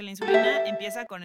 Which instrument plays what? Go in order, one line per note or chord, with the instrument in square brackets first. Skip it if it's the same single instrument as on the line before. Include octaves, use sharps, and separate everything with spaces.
[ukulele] A4
G4
E5